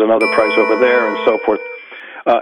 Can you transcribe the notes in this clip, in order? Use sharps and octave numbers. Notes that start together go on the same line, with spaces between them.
A3 A#4 B4 B5 D7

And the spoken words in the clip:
another price over there, and so forth. Uh,